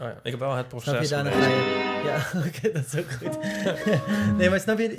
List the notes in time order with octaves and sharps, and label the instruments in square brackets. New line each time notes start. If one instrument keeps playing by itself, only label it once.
[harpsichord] G2 [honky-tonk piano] C3 G#3 B3 [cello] D#4 [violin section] B5 E6 A6
[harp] D#4
C#5
G#3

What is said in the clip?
Oh ja, ik heb wel het Snap proces je, daarna ga je. Ja, oké, dat is ook goed. nee, maar snap je?